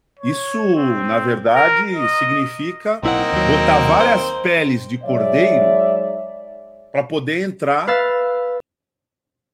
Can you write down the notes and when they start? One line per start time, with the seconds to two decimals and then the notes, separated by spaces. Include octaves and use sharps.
0.19 C#5
0.76 C4
1.55 A#4
1.96 D#5
3.03 B1 A#3 C4 D#4 E4 F#5
3.33 D#2 F#3
4.01 C5
5.03 F#3 G#3 D#4 C#5 D5 E5
7.87 B4 F5 E6 A6